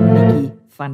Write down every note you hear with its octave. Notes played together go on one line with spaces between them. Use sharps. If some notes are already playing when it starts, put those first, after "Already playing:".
Already playing: A2 F3 A3
A#4